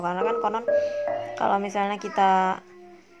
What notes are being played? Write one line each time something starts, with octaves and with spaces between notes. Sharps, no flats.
A#4
D5
F5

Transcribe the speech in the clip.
Karena kan konon kalau misalnya kita